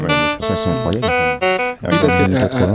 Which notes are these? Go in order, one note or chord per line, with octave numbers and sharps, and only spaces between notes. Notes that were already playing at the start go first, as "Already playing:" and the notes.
D4
A3
A3
B3
F#3
B3
D4
A3
B3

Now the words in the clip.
Ouais. Ça, c'est incroyable. Ah, Oui, parce qu'à à- 80.